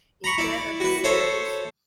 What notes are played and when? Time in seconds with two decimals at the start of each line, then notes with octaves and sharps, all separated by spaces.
0.24 A#5 B5 C#6
0.38 E4 D5
0.80 F#4 B4
1.04 A4 C5 C#5 E5